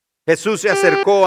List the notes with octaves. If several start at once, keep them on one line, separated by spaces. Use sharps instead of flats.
G4